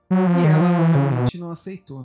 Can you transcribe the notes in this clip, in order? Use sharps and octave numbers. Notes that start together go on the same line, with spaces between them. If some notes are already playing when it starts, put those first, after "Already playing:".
F#3
F3
D#3
F3
E3
C#3
B2